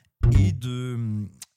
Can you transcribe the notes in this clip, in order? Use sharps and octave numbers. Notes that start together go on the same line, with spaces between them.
A#2
G2